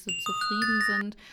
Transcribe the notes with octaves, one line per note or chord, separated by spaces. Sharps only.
F7
D#6
F#6
A6
A#6